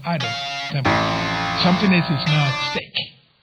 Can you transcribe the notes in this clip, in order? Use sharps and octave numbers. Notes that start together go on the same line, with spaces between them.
C#4 F5
A1 F2
D4